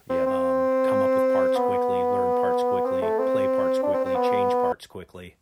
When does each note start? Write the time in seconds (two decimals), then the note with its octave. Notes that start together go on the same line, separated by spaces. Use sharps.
0.10 C4
0.26 C4
1.56 B3
2.86 C4
3.02 A3
3.18 C4
3.83 D4
3.94 C4
4.05 C4
4.15 B3